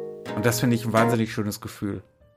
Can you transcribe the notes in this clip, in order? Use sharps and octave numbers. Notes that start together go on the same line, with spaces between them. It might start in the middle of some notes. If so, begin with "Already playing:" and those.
Already playing: D#3 G#3 F#4
B2 G#3 D#4
F#3 A#3 D#4 F4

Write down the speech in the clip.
Und das finde ich ein wahnsinnig schönes Gefühl.